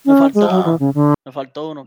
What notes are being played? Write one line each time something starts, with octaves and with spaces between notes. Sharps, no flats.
C#4
G#3
F#3
E3
C#3
D3